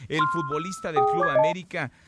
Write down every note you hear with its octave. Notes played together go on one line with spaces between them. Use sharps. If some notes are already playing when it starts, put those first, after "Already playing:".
C6 F6
E6
G#4 G5 D#6
C#5 D6 G#6
D#5 A5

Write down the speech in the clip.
El futbolista del Club América,